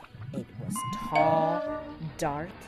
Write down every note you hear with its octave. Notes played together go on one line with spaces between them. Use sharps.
C6
D4 D#5 F5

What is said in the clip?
It was tall, dark,